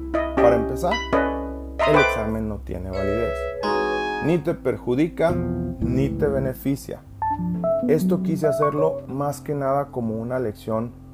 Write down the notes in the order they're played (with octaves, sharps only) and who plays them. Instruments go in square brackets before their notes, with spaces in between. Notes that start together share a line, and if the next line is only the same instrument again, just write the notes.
[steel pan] E4 D#5
C#4 G4 D#5
B5
C#4 A4 B4 D5 D#5
D#5 E5 A#5 C6 D#6
A4 B4 C5 G5 D6
[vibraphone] G#4 B4 C#5 [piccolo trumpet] E5
[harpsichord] G#3 [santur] D#4 F#4 [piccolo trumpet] G#5
[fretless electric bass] E2 B2 F3
C#2 A2 E3
[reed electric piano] A5
F3
E5
B3
F#3
E5
C#6
C#5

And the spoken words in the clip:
para empezar, el examen no tiene validez, ni te perjudica ni te beneficia esto quise hacerlo más que nada como una lección